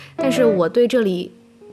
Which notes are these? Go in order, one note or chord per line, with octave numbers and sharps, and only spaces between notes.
A2 E3 G3 E4
D4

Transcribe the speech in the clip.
但是我对这里